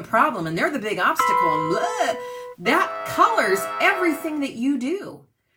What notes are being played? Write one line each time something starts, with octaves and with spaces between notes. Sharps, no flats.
B4 B5 C6 E6
G#2 E5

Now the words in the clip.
problem and they're the big obstacle and that colors everything that you do